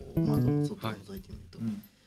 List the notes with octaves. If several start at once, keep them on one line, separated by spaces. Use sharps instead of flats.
E3
D3
B2
D3